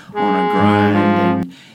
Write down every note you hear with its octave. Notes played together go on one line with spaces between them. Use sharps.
G#3
G#2
F3